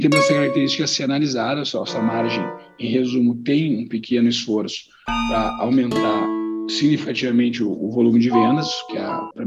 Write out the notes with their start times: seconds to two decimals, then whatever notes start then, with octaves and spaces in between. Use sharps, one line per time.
0.12 C#5 C#6
1.87 D3 F3 F#3 A#4 B4 D5
5.08 D1 A#3 A5 A#5 D#6 D7 F7
5.91 A3 E4
8.30 A4 F#5 B5 C6
8.57 B4
8.89 E4 A4
9.08 G#5 B5 D6 E6